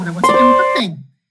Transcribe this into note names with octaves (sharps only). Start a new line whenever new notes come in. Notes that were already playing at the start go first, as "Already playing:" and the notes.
C6
D5
C5